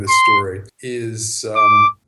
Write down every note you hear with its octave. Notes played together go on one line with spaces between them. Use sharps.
C6
D6